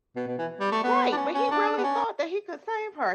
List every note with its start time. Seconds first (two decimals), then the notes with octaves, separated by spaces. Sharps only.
0.16 B2
0.27 B2
0.39 E3
0.61 G3
0.72 A3
0.84 B3
1.12 D4
1.17 C#4
1.35 C#4
1.51 D4
1.78 B3
1.84 C#4